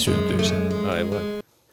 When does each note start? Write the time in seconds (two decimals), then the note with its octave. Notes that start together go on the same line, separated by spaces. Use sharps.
0.07 F#2 G#3
0.29 F#2
0.39 A3
0.49 G#3
0.71 G#3
0.92 G#3
1.12 G#3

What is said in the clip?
syntyisi. Aivan.